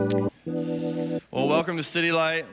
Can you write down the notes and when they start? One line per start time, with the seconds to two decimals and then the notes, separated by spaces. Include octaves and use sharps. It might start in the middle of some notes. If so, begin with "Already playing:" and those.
Already playing: A2 G3 D4 G4 B4
0.46 E3 B3 D4
1.36 G3 C4 E4